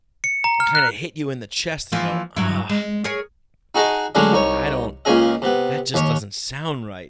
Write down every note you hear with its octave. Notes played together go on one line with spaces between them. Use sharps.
C#7
A#5
F6
F#6
E3 F3 A#3
G2 F#3 E4
G#3
G#4 A#4 C#5
D#4 F#4 G#4 D#5 A5
A2 D3 F#3 G#3 C#4 D4
C2 D#4 C#5
C#2 A#2 C#4 G#4 D#5
C3 B3
D#2 C#5